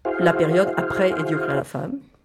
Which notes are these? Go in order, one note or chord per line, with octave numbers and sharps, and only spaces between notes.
E4 F#4 G#4 C5 F5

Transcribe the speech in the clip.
la période après Et Dieu créa la femme,